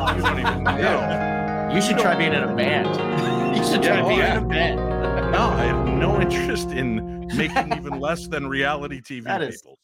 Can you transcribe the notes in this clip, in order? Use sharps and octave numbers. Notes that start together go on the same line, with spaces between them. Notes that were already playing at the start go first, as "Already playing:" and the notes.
Already playing: G#1 F#2 D#3 D#5 F#5
F#2
F#2
G#1
G#3 C#5 F5
G#3 D#5 F#5
F#5
D#3 F5 G#5
D#3 F5 G#5
D#3
D#5 F#5
G#3
F#3 D#5 F#5
C#4 C#5 F5
F#3 A#4 C#5
G#2
F4
F#3
D#3 G#4 C5
A#3 F#4 A#4
F4 G#4
C3 F#4
C3 F4
D#3 F4
C3 F#4
A#2
A#1
A#1
A#1 F#4
F#4 A#4
A#1
C5 D#5
A#1 A#4 C#5
C3 A#4 C#5
F3 G#4 C5
C#2 G#4 C5
C3 F4 G#4
C#2
F#4
C3
F3 F4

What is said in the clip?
You don't even know. You should You try being in a band. know. You should Yeah, try oh, being yeah. in a band. No, I have no interest in making even less than reality TV That is people.